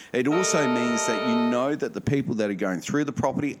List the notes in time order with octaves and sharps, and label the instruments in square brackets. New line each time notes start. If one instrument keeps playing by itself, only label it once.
[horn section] G3 A3 A4 A#4 D#5